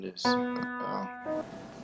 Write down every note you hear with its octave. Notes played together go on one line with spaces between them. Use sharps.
B3
D#4